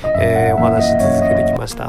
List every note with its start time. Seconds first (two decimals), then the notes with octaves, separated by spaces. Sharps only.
0.04 D#5
0.15 F#2 E5
0.36 F#5
0.57 E3 A#3 E5
0.80 D#5
1.00 F#2 C#5
1.22 D#5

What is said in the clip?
えー、お話し続けてきました。